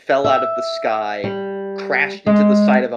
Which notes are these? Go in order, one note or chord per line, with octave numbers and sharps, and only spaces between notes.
E5
G3
G#3